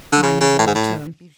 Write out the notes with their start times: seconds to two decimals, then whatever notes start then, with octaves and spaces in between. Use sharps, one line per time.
0.12 D3
0.23 C#3
0.41 C#3
0.59 A2
0.67 G#2
0.75 A2